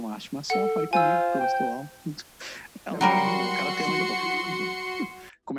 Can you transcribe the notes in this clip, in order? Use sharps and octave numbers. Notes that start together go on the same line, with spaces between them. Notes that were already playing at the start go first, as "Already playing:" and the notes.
A4 F#5
F4 C5 G#5 E6
G5
F#3 G3 F#4 A#4 C6 C#7